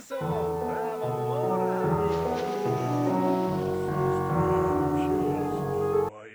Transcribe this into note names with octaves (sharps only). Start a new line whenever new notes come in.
B4
E2 A4
B3
B2
F#3
A4
E2 G#4
B3
B2 E4
D4
F#3 C#4
E4
F#1 F#4
F#1
E2
D3
F#1 G#4
A4
G#4
F#1
G#4
A4